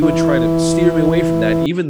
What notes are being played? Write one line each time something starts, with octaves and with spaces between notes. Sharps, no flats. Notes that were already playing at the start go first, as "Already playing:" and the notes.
E3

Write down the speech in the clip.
would try to steer me away from that even